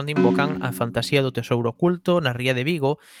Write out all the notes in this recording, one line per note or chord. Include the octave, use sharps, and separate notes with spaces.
F#3 C4 C#4 F#4